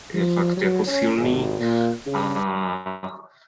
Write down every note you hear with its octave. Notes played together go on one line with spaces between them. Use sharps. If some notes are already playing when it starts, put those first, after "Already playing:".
F3
F#3
C#4
G#1
A#2
C#3